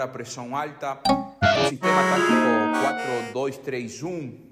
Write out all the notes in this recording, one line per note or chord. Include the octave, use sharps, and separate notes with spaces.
C#4 G5
G2 E5 F5 F#6
C#3 E4 D5
F#3 G#3 A3 E4 A#5
F4 F#4 G#4 F7
A#3 D#4 C5
C#4 G4 F#5
A#3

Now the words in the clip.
a pressão alta. Um sistema tático 4-2-3-1,